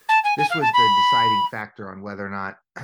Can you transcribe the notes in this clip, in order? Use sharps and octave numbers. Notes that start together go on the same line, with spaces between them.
A5
G#5
G#5
F5
A5
B5